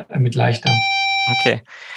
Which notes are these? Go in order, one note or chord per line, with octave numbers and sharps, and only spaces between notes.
G5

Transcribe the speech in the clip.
mit leichter. Okay.